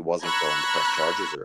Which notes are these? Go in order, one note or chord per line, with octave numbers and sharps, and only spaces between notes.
A#5 B5 C#6 E6 F#6 G#6